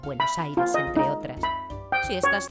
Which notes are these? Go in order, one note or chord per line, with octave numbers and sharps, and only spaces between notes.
B5
F4
D#5
D#4
B5
G5
C#5